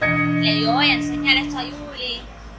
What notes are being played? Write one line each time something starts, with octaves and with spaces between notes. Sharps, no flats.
B2 E3 D4 D#5 G#6 C#7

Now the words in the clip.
Le digo, oye, enséñale esto a Yuli,